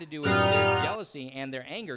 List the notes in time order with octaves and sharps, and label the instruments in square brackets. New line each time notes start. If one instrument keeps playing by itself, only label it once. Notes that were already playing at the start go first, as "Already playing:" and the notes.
[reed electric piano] F#2 A2 [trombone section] G3 [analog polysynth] B3 D#4 F4 [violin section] F6